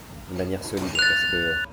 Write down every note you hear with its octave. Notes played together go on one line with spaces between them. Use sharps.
F#6 A6 F7